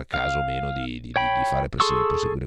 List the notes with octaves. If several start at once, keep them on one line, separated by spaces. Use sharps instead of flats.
F5
C#5 G5 B5
G#4 A4 C6 C#6 E6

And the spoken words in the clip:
il caso o meno di, di, di fare proseguire